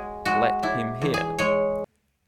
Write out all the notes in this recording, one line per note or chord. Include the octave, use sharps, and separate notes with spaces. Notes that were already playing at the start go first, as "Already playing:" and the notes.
Already playing: G#3 F#4 G#4
G#3 F#4
D4 E4
E2
G#4
G#3 C#5